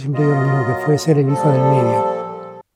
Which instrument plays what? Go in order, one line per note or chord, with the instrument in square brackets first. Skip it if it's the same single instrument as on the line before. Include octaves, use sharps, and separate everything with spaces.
[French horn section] A#2 F#3 B3 [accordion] F4 D#5
[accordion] A#2 F3 A4 [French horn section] G3 C5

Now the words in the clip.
siempre digo lo mismo, que fue ser el hijo del medio.